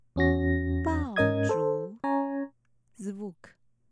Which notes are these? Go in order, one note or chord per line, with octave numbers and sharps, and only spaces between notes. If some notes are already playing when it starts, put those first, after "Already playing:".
E2 C#4 F#4 A#6
G#2 C#4 A#4 D#5 D#6 G#6
A4 C5
C#4 C#5 G#5 A#5